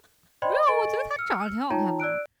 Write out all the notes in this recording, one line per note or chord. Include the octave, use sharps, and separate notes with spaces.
C5 D5 D#5 G5 B5 C6
A4 D#5 G#5 C#6 A6 D7
E6 F6 C#7
D#4 F4 C#5 G5 A5 A#5
D5 E6 F#6 D7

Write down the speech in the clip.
到。我觉得他长得挺好看的，